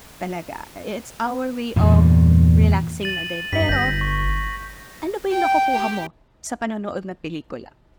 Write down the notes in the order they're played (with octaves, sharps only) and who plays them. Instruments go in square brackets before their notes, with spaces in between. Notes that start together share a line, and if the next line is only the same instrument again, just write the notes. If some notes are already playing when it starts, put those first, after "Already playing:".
[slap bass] E2 G2 A#2
[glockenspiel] A6 D#7 F#7
[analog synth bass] G2 [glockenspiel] B6 F#7
[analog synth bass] G1 [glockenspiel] G6 A#6
[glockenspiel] C#6
[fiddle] G5
G4 G5